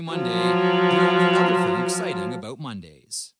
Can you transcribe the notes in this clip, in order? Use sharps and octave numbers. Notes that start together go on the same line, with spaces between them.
F3 F#3